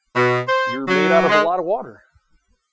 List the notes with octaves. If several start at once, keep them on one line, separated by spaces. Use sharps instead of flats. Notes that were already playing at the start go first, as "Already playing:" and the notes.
B2
C5
F#3
G#3